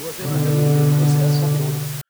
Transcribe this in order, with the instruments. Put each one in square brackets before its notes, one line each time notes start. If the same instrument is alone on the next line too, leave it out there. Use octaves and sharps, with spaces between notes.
[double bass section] B2 D3